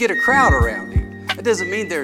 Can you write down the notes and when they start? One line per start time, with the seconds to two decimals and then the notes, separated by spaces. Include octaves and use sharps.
0.13 A#6
1.57 B6
1.73 B6